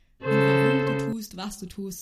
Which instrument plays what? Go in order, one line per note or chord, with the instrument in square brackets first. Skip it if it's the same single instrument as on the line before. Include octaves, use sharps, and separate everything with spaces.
[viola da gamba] C#3 A4 C5